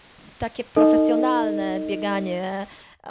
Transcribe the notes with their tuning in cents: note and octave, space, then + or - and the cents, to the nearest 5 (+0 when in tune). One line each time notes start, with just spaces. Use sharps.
D#4 +0 A4 +35 D#5 +0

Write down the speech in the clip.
takie profesjonalne bieganie